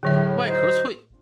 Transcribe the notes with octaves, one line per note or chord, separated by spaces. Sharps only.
A2 D3 F#3 E5
D#4 F#4 C5